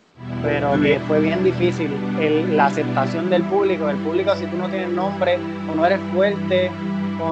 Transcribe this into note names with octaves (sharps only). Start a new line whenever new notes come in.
E2 B2 G3 E4
D4
D4
D4
B2 G3 B3
E4
G2 E3 G3 E4